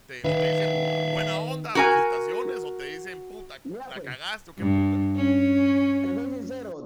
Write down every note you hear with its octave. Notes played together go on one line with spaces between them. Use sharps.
D#3 B4 E5 F5
F#4 A#4 G#5
G2
C#4